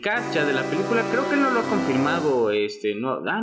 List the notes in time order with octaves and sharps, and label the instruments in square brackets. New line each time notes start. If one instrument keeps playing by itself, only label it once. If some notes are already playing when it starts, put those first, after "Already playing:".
[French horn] C#3 [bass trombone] G3 [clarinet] E4 [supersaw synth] F#4 B4 D#5
[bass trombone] G2 [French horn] C3 [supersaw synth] C4 C5 F#5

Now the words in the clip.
cast ya de la película, creo que él no lo ha confirmado, este, no, ah,